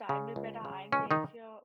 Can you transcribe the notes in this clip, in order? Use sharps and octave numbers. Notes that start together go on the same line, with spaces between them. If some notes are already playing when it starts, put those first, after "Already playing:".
C#3
C#2
C#3
C#2 C#4
D#3 D#4